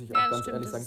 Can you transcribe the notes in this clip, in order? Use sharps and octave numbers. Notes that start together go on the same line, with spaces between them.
E6